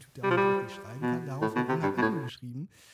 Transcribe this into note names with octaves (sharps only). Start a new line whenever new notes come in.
G3
F3
G3
B2
A2
B2
C3
G2
B2
A2